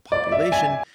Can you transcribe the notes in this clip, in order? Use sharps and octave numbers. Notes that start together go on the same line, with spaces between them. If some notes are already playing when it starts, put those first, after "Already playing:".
D5
E5
G#5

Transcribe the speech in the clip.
population,